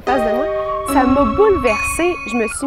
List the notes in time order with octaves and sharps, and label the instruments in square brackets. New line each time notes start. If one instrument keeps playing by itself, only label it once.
[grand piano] G4 [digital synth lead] D#5 [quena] C#6
[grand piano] C#4 [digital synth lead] E6
[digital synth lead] C#7 [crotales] D#7